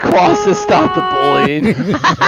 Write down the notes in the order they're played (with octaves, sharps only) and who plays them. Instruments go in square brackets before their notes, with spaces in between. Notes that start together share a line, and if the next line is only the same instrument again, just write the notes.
[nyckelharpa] G#4
F#4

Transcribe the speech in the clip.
Qua says stop the bullying.